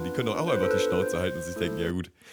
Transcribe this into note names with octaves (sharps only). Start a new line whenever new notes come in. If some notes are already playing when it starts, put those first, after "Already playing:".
Already playing: B3 D4 F4 B4
C5
B4
A4
B4
C5
A3 E4 A4